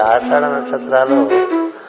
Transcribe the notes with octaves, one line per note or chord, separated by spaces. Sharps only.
B3
C#4
F#4
E4